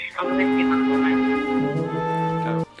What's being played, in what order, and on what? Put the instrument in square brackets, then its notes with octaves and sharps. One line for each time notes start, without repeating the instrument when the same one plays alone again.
[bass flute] C4 [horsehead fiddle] G#4
[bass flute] D4
C4
D3
E3
[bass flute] E3 [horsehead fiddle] A4
[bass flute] E3